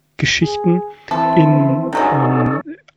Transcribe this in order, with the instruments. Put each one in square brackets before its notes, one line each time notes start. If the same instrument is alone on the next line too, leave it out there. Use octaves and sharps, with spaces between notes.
[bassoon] G#4
[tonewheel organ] E3 C4 [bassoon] E4 [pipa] A4
[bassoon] G2 [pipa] C3 F#3 G#3 [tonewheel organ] C#4 D#4 A4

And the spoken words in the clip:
Geschichten in ähm,